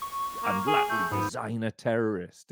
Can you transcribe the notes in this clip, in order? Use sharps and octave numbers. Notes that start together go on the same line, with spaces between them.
C#6
A#3
G#4
A3 G6
G#2 B3